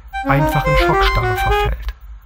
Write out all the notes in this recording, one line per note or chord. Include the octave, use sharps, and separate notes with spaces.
G5
C#4
D#4
G5
C5
F4
G4
C6
F#4
G5
G#4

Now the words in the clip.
einfach in Schockstarre verfällt.